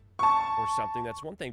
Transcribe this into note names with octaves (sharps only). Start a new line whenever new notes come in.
A5 C#6